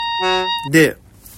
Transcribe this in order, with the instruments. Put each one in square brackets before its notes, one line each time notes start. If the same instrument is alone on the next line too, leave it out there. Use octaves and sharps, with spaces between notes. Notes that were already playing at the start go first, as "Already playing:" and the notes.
Already playing: [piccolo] A#5
[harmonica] F#3 F#4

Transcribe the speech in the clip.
で、